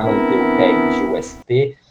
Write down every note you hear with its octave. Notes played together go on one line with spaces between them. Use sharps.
E3 B3 C4 D4 E4 A#4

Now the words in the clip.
manter o PEG de UST.